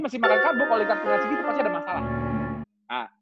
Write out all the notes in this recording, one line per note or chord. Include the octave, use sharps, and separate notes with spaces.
F#4 G4 B4 C5 F6 A6
C#4 D#4 F4
G#4 C5
D4
D2 A#2 C#4